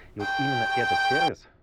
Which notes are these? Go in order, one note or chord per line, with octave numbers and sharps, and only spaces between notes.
G5